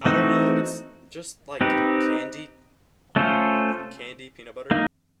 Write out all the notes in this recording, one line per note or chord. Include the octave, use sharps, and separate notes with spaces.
E3 A3 C4 D#4 F#4
C4 D#4 G4 B4
A3 C#4 F4 A4 C5
A#3 D#4